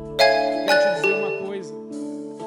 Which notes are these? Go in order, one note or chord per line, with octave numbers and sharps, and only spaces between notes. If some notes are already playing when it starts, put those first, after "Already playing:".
C#5 E5 F5 G#5 G#6
D5 G#5 F#6 A6
G4